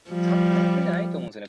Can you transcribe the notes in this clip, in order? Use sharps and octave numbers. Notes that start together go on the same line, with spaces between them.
F3 G3